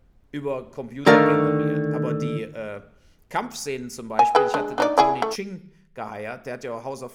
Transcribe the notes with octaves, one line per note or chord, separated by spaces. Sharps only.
D3 D#3 A3 A#4 D5 F5
G#5
G#4 B4 G5
G#3 D4
D4 D#4 D5
E4 G#4 D5
A3